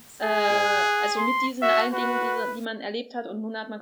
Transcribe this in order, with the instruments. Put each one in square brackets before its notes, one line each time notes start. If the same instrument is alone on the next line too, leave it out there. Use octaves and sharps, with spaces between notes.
[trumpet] G#4
[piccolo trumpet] F#6
C6
[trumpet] F#4 [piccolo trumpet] E5
[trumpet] F#4 [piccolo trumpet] B4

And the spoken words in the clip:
äh, also mit diesen allen Dingen, die, die man erlebt hat und nun hat man